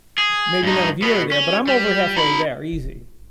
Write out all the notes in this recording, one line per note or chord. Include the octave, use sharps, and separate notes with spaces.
G#4
G2 D#4
B2 B3
C#4
G3
D#4 B5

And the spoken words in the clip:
maybe none of you are there, but I'm over halfway there, easy,